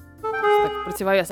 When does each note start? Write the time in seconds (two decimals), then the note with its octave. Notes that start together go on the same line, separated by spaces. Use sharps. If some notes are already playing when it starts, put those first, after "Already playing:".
0.24 A4
0.33 G5
0.43 G#4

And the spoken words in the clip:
То есть так, противовес.